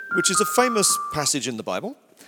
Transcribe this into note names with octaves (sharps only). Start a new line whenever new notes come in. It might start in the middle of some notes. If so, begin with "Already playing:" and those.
Already playing: G6
F6
D#6
D6
D6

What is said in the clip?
which is a famous passage in the Bible.